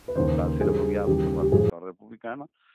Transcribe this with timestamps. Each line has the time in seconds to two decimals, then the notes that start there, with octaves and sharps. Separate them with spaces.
0.08 B4
0.15 D#2 C#3 E3 C5
0.61 G2 E3 G3 G#4
1.07 D#2 C#3 E3 G3 G4
1.41 G4
1.52 A2 F3 G#3 G#4